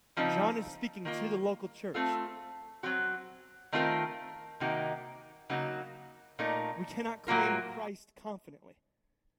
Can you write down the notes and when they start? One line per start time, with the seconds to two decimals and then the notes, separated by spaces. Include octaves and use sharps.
0.17 C#3 F3 C4 D#4
1.05 D#3 A#3 F4
1.94 A3 C4 F4 A4
2.83 F#3 C4 F#4
3.72 D#3 A3 C4 F4 A#4
4.60 C3 D#3 A#3 D#4 F#4
5.50 C#3 F#3 A#3 D#4 F#4
6.39 A#2 A3 D#4 A#4
7.27 A2 F#3 A#3 F4 A#4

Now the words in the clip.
John is speaking to the local church. We cannot claim Christ confidently